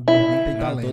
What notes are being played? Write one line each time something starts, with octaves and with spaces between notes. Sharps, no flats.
E4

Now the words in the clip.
O gordinho tem Não, tô talento.